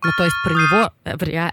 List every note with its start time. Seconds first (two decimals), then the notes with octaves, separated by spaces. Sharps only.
0.03 C#6 F6 A6
0.55 D#6 G6 C7 D#7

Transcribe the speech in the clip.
Ну, то есть про него в, ре...